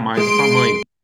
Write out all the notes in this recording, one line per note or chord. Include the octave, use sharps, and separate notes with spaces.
G#3 C6 D7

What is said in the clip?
mais o tamanho.